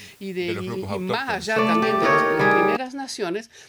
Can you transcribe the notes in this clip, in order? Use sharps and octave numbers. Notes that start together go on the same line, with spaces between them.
A3 D5
G4
D#3 D#4 A#4 C#5
G3 G#4